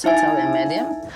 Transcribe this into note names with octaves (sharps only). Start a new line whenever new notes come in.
D#4 E4 E5 G#5